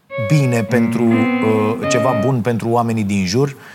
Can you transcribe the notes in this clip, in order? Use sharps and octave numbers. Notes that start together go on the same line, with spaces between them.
C#5
A#2
B3 C4
C#3 D#5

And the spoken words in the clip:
bine pentru ceva bun pentru oamenii din jur,